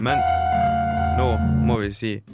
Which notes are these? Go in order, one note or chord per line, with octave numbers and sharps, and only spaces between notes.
E2 F#5
F5
F#5
C#3 F#3 A3 F5
F5
E2 F#5
C#3 F#3 A3